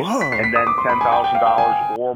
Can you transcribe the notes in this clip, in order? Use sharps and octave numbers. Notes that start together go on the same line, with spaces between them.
B6
C7
B6
D#6
D6
C6
B5
G#5
G5
G5
F5
G5
G#5